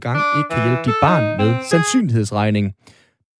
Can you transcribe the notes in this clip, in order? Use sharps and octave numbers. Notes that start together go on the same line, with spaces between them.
D4
E3
A4
D#4
C4
G#4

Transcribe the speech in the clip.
gang ikke kan hjælpe dit barn med sandsynlighedsregning.